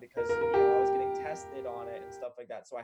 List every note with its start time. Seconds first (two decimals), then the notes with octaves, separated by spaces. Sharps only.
0.17 A#4
0.29 A#4
0.41 A#4
0.54 G4